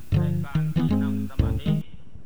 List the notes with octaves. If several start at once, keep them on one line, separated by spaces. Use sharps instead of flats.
G2 D3 F3
D#3
D#3 E3 G#3 B3
F#2 G#3 C4
C2 F#2 A2
D#3 G3 G#3